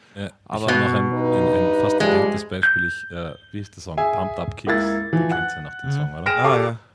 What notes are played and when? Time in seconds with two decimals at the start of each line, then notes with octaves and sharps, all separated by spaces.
0.68 B2
1.11 G2 D#4 B4
2.00 G2 F3 G3 G#3
2.63 G6
3.97 G#4 E5 G#5
4.67 C#2 A#3 E4 G#6 A6
5.13 E3 F3
5.31 F#5 F#6
6.26 G#4 G5 F6 A#6 D7 E7
6.44 G4 A4 F5 A5 C#6 D6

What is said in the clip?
Ja, ich Aber- habe noch ein, ein, ein fast identes Beispiel. Ich, äh, wie ist der Song? Pumped Up Kicks. Den kennt ihr ja nach Mhm. dem Song, oder? ah, ja.